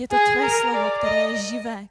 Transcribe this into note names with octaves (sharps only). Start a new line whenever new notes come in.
G#4
A#4
D5
D#5